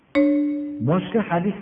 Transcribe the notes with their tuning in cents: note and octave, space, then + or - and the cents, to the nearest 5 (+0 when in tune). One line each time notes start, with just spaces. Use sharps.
D4 +0 C#5 +0